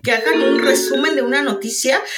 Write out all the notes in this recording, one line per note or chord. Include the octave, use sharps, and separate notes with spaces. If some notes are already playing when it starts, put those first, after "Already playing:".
A#4
A4
G#4 A#4
A#3 C#4 F4 G4 A4
A4
F#4 G#4
G#4
G4